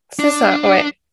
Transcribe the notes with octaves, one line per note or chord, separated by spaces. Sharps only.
D4